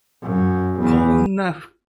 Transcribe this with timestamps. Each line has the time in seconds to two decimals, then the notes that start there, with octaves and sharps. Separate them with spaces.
0.23 F#2
0.81 E2